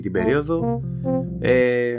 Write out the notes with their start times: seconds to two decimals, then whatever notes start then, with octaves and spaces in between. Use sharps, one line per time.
0.17 C2 A3
0.38 C2
0.60 C3 A#3
0.83 F3
1.05 F3 C4
1.27 C2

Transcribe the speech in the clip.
την περίοδο. Ε,